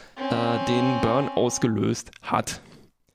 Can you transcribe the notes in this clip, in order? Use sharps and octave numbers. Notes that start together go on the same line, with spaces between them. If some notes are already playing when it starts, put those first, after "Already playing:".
C4 C#4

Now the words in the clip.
äh, den Burn ausgelöst hat.